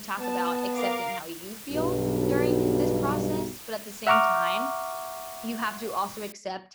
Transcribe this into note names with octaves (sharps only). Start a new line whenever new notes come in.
B3 A5
A#4 F5 D6
B1 G2
E5 F#5 A#5 C#6 D6 F6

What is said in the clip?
talk about accepting how you feel during this process, but at the same time, you have to also accept